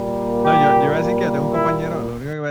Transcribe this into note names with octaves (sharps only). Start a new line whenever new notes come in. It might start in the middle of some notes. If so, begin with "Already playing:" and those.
Already playing: A#2 G3 A#3
G4
E4